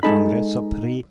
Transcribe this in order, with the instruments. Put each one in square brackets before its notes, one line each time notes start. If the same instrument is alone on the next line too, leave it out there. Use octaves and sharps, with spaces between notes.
[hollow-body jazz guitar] G#3 A4 B5 [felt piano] D#4